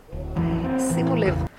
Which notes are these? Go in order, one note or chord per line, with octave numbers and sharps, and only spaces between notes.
D1
A1 F2 E3 F#3
F#3 B3 C4
A2 E3
A1 E2 C#3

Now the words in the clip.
שימו לב,